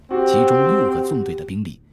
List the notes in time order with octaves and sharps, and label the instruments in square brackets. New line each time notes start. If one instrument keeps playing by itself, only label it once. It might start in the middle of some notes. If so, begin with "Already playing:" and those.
[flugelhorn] C4 [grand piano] F#4 G4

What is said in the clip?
集中六个纵队的兵力。